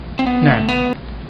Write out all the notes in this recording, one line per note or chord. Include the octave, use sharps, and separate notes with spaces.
C4
B3
A3
B3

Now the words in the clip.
نعم.